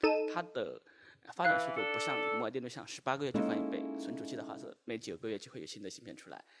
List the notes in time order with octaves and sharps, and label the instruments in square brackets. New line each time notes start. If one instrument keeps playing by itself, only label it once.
[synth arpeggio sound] D#4 A4 D#7 E7
[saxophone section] E3 [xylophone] F5 F#6
[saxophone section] D4 A4
[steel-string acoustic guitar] G#3 A#3 C#4 D#4 E4 A4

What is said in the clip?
它的发展速度不像摩尔定律，像十八个月就翻一倍，存储器的话是每九个月就会有新的芯片出来，